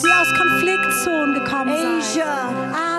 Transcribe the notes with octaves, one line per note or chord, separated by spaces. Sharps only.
E6 G#6 D#7 E7